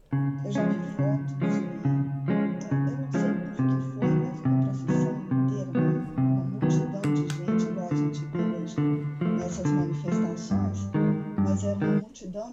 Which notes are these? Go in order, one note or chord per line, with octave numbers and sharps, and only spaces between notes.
C#3
F3 G#3 C#4
C#3
F3 G#3 C#4
C#3
F3 G#3 C#4
C#3
F3 G#3 C#4
C3
D#3 F#3 B3
C3
D#3 F#3 B3
C3
D#3 F#3 B3
C3
D#3 F#3 B3
D3
F3 A3
D3
F3 A3
D3
F3 A3
D3
F3 A3
G2
D#3 G#3
G2
D#3 G#3